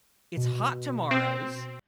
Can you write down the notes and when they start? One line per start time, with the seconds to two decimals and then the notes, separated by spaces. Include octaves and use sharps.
0.37 B2
1.11 C4